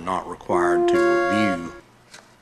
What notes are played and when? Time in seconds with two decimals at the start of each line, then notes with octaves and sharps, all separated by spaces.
0.52 F4
0.94 C#5 F5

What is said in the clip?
not required to review